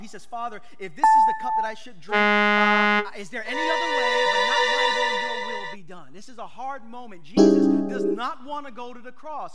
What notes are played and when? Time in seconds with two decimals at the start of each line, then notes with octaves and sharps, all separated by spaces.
1.04 A5
2.11 G#3
3.49 B4 D5 A#5 B5 A6 B6
7.37 G3 C#4 D#4 E4 G4 G#4